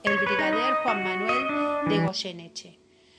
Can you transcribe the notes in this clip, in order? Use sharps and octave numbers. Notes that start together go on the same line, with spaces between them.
C#5
B4
D#4
D#5
F#4
D#5
D4
E3